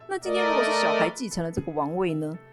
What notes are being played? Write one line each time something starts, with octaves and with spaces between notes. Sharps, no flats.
A3 A#4 D5 D#5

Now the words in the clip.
那今天如果是小孩继承了这个王位呢？